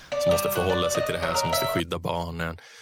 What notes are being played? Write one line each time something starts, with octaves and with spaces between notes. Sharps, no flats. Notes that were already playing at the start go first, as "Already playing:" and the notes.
D5
G3
F#4
D5
D#5
F#3
A#4
E5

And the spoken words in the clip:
som måste förhålla sig till det här, som måste skydda barnen.